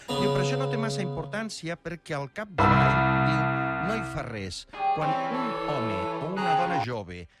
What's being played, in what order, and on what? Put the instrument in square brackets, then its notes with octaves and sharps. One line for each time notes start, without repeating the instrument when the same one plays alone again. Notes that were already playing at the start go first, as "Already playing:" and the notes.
[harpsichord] C#3 B3 A#5
[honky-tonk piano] C2 A5 B5 E6
[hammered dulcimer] G3 C#5 D5 [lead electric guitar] G#4
[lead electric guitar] E3 [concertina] C4 C#4 [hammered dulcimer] C5
[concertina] A4 C#5
[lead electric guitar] C#3 [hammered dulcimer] C4 A4 C#5 [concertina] G#4 A#5 F#6
[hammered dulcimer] F#3 C4 [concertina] F4